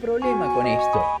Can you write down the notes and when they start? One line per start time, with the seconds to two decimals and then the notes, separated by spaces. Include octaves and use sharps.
0.22 B3 F#4 G#5 C#6
0.43 G#5 C#6
0.64 D#5 G#5
0.79 G#5 C#6
0.93 B5 D#6